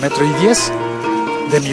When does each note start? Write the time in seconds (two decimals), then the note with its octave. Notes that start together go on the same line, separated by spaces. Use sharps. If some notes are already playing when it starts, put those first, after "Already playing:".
0.11 G4 A#4
0.34 E4
0.57 A#2 F4
0.80 A#4
1.04 E4 A#4
1.27 D4 A#4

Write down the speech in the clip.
metro y diez, de mi